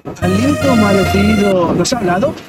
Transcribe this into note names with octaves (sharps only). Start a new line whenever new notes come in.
G2 F3 C4 D#5
G2 F3 C4 F5
F2 D#3 A#3 F5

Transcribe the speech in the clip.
al Limitum ha decidido, nos ha hablado